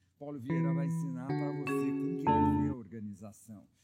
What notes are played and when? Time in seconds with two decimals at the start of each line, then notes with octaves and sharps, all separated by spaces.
0.50 E3
1.29 D3 F#4
1.67 C#4 G#4
2.27 F2 C#3 A3 D4